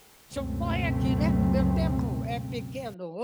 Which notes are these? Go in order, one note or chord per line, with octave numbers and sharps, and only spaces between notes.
C#2 F#2 B2 A3 C4